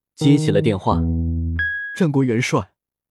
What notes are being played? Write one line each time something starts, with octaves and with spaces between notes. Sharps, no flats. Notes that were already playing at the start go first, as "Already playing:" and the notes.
D#3
E2
G#6